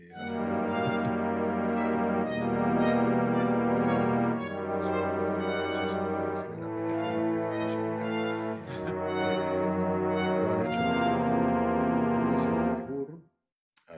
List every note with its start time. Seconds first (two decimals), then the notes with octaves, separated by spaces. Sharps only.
0.12 F#2 D#3 G3 A#3 F#5
0.64 F5
1.69 E5
2.22 E2 B2 G3 A#3 D#5
2.74 D#5
3.26 D5
3.79 C#5
4.31 F#2 D#3 G3 C#5
4.84 C5
5.36 F#5
6.42 A2 E3 A3
6.94 F5
7.46 D#5
7.99 F5
8.52 F#2 D#3 F#3
9.03 F#5
10.09 F#5
10.62 E2 C3 F3 A#3 F5